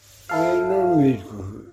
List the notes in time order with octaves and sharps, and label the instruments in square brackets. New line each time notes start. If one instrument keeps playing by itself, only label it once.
[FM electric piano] E4 A4 F5